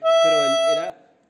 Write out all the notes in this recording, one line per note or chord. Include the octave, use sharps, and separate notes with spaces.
E5